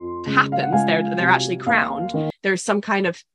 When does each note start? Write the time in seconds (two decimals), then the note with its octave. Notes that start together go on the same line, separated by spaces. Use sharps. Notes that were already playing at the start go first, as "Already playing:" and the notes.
Already playing: F2 C6
0.26 C#3 G#3
0.52 F5
0.62 F#5
0.72 C#2 F5 G#5
1.20 C3 F#3
1.66 D#2 F5
2.14 D#3